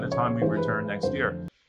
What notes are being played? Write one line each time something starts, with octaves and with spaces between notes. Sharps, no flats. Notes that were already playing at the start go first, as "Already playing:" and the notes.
Already playing: C#2 C#3 F3 C5
C#5
C#5
A1 G2 E3 G#3 C5
B4
F1 F2 D3 C5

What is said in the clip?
the time we return next year?